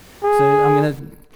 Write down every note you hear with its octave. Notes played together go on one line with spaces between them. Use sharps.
G#4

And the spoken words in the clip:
So I'm going to